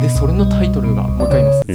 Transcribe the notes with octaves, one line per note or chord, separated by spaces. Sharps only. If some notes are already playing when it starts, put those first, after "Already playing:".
Already playing: B2 D#5
C2
G3
C2
B2
C2
D5
C#3 C#5